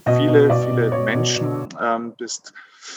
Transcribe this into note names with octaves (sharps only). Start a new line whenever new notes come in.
B2 D#5
B2
B2 D5
B2
B2 C#5
B2
B2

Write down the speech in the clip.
viele, viele Menschen, ähm, bist